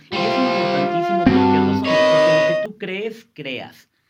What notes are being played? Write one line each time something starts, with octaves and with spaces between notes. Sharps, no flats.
G3 F4 C5
G2 C4 F#4
D#3 B4 C#5 D#5